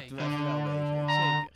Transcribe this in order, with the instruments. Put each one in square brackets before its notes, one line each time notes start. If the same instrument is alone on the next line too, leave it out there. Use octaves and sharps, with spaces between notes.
[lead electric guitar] D3
[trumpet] A#5